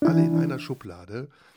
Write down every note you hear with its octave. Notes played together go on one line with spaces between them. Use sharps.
E3 D4 E4